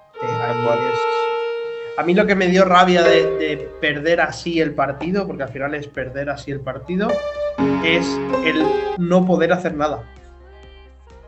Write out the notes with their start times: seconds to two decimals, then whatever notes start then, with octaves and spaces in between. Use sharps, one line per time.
0.18 A4 A#4
3.05 G4 A#4 C5 D#5 C#6
7.09 D5
7.58 F#2 C#3
8.29 C4 C5
8.60 G4 G#4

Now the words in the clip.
Sí, ahí es. A mí lo que me dio rabia de, de perder así el partido, porque al final es perder así el partido, es el no poder hacer nada.